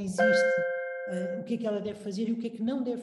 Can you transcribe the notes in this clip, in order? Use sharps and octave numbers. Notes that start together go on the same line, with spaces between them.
C5 F5 G6